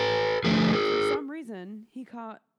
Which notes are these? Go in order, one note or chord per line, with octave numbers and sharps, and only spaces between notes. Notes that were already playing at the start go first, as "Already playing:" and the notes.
Already playing: A4 B4
D3 F3 A3 G#4 A#4